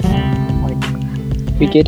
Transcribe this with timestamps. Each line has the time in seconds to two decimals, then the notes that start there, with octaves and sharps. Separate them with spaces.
0.04 F#3
0.10 C#2 C3 G3
1.60 G3